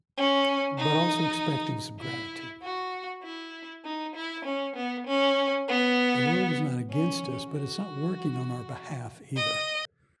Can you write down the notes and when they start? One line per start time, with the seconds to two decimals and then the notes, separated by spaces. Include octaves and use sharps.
0.17 C#4
0.78 D#4
2.00 E4
2.62 F#4
3.23 E4
3.85 D#4
4.16 E4
4.45 C#4
4.76 B3
5.07 C#4
5.68 B3
6.91 C#4
7.52 F#4
9.36 D#5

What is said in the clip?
but also expecting some gratitude. The world is not against us, but it's not working on our behalf either.